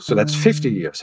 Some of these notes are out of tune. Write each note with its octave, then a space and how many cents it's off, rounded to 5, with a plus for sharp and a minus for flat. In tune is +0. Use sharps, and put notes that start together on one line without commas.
D3 +35